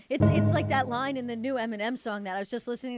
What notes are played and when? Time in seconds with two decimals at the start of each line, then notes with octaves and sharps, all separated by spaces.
0.20 G#2 D3 G#3